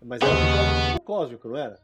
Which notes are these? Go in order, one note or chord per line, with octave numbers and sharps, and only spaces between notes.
D#2 C#3 B3 D#4 G#4 C5 D#5